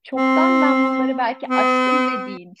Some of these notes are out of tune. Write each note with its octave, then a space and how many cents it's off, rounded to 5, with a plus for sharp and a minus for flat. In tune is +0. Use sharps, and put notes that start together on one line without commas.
C4 +10
C4 -45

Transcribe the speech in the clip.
çoktan ben bunları belki aştım dediğin